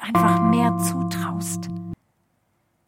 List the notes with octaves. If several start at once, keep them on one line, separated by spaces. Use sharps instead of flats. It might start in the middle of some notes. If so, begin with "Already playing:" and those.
G#2 F3 E4 F5 C6 D6